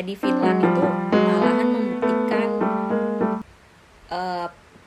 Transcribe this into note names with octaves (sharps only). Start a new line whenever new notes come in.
C4 D4
F#3 G#3
F3 G3
F3 G3
F#3 G#3
A3 B3
A3 B3
G#3 A#3
G3 A3
G#3 A#3
G3 A3